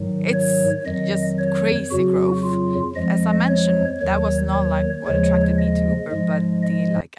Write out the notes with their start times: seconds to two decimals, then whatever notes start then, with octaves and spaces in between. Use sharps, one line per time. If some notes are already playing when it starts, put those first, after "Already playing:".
Already playing: G#2 D#3 F#3
0.33 C#5
0.86 F2 D#3 F#3 D#5
1.38 C#5
1.90 F2 C#3 F#3 F#4
2.43 F4
2.95 F2 F3 G#3 D#5
3.48 C#5
4.01 D#2 D#3 F#3 C#5
4.53 C#5
5.06 D#2 C#3 F3 G#3 C#5
5.58 D#5
6.11 G#2 F3 G#3
6.63 D#5